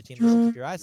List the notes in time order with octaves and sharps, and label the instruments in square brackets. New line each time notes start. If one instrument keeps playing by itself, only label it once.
[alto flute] A#3